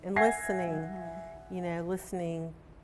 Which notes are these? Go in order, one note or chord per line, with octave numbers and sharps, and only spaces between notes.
E5 F#5 G#5 G#6 A#6 C7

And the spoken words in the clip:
And listening, mm-hmm. you know, listening,